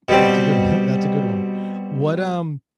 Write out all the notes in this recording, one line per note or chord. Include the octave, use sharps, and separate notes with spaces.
B2 G3 C4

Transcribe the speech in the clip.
that's a good one. That's a good one. What um